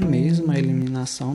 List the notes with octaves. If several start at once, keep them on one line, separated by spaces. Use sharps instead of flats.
F2 E3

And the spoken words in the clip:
mesmo a eliminação